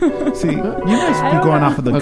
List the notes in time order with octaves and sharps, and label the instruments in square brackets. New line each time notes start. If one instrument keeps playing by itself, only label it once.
[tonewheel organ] F#4 B4 [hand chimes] G4 D5
[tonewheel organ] F#4 C#5 F#5
[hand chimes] A4 A#4 B5
[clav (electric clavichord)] D#3 C4 B4
[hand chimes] D#4 C5 G#6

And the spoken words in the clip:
See, you must be going know. off of the Okay.